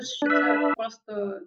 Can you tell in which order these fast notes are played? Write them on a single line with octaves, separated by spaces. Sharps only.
D4 B4 E5